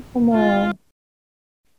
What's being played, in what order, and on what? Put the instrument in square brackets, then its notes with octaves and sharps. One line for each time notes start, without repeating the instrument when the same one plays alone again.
[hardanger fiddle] F4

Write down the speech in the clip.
es como...